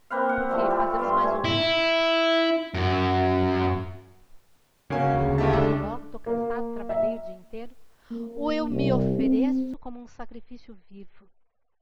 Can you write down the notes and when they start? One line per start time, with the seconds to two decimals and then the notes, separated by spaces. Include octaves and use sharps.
0.10 A#3 C4 B4 F5
0.29 F#5
0.49 F3 G3 A3
0.70 G3 A4
0.99 G2 E5 F5 C6
1.21 A3 G#5
1.45 E4
2.74 F#2
4.90 C#3 A#3 C#4 F#4 G#5
5.13 D2 C#3
5.38 C#2 A3 E4 G4 A5
5.53 C#2 G#3 D4 A4
6.26 A#3
6.89 E5
8.11 A#3
8.70 C2
9.19 C4